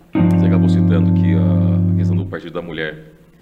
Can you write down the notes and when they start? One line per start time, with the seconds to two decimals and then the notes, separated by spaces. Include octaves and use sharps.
0.15 G2 F3 C4 D4 D#4